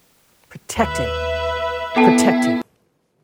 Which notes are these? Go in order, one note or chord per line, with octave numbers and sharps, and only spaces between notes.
D#2 B4 E5
B3 E4 A4 G5 A5